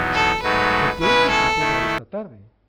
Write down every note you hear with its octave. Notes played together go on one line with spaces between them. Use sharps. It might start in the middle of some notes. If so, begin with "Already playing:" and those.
Already playing: E2 B2 F#3 B3 D#4
A4
G#2 F#3 A3 D#4 F#4 B4
B2 G#3 C#4 E4 B4
A4
D#3 A3 E4